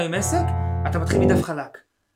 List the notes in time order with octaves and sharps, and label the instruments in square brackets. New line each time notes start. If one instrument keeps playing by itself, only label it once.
[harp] F2 B2
[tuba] G1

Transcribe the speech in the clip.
או עם עסק, אתה מתחיל מדף חלק.